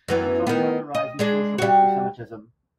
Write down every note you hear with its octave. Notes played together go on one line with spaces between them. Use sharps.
F#2 E3 B3
D#3 B3
D#5
G#3 D4 G#4
G3 F#4